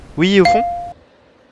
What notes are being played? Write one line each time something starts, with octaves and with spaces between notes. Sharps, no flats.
F5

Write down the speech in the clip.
Oui, au fond?